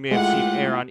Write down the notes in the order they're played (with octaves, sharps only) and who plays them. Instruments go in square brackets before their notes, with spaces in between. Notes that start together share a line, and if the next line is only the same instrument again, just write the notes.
[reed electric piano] G#3 [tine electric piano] A3 E4 [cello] F4 G4 [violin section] F#5